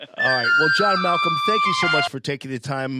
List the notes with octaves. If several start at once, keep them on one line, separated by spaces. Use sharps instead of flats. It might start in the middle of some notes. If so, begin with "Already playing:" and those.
A6
G6
F6
G6
E6
D6
C6
F5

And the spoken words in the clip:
All right. Well, John Malcolm, thank you so much for taking the time.